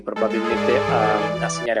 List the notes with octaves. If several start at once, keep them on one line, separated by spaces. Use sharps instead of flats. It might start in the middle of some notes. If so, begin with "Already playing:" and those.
G#3 A4
A4
G#3
G#4
G#2 D5
G#3
E3
G#3
E3
E3